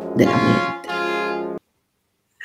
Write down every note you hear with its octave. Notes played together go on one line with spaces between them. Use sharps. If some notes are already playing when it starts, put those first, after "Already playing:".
Already playing: F#2 F3 G#3
C#4 F4
F#2 F3 G#3 F4 G#4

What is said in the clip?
della mente.